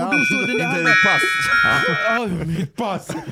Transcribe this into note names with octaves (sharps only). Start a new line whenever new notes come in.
F#6 D7 D#7
E6 F#6 G#6 A#6 C#7 D7
F6 G#6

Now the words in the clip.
Och då stod den där, han Inte bara, ditt pass. Ja, mitt pass.